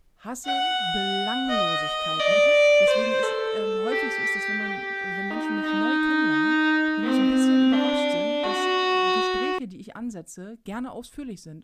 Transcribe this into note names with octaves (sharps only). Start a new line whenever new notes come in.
F#5
D#5
D5
C5
A4
G4
G4
D#4
D#4
C4
D4
F#4